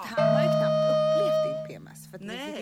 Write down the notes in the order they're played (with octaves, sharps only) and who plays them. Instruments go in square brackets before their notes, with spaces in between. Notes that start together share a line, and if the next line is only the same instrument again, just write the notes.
[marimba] D#3 A3 E5 [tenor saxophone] D#5